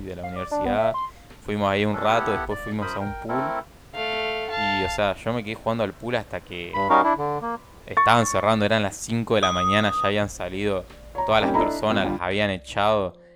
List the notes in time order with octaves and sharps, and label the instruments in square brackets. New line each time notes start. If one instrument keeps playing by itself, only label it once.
[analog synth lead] F5
D5
D4
B3
E5
C6
[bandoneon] A2 C#4 D4 A4
B3 E4 G4 A4 F#5
D5
F#2 A#4 C5 B5 D#6
A#4 G5
A3 C4 E4 A4 A#4
[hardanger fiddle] A3 F5
F5 A5
[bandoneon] G2 B5
G3 C#4 D#4 F#4 A#4 F5
D4 E4
D3
A#3
[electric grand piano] C#6 A6
[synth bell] D#6
[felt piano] C#5 A#5
G3 A#3 C4 C#4 D#4 G4
D4 E4 A4 D#5 A#5 B5
A#2 G3 C4
D3 G3 F4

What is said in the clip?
de la universidad. Fuimos ahí un rato, después fuimos a un pool. Y, o sea, yo me quedé jugando al pool hasta que estaban cerrando, eran las 5 de la mañana, ya habían salido todas las personas, las habían echado.